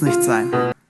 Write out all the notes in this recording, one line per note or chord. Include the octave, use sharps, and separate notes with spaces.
F4
B2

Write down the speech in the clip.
nicht sein.